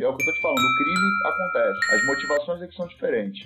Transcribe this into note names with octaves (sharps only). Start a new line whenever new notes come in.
D7
E6 D7
F6
A#6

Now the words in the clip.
É o que eu tô te falando, o crime acontece. As motivações é que são diferentes.